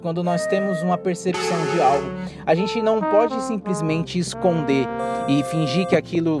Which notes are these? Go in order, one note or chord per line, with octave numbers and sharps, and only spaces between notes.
D#5
F#3 G#4 A4
A4
D#4
C4
G#3
A#3
C5 F5 D6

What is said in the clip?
quando nós temos uma percepção de algo, a gente não pode simplesmente esconder e fingir que aquilo